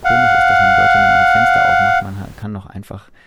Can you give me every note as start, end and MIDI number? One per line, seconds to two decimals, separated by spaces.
0.05 1.99 77
0.05 1.99 78